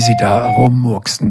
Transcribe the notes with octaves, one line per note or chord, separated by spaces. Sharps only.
F5
F#5